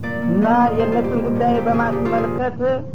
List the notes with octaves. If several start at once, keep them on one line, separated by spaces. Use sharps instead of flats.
A#2 D5
A#3
A#2 D#5
D#5
F3
D#2 C5
F4
G3
G4
A#3
D3
A#2 G4
A#3 G#4
A#2 G4
F4
F3
G#4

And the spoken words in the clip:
እና የእነሱን ጉዳይ በማስመልከት